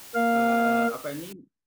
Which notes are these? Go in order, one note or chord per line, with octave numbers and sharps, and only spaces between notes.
A#3 F5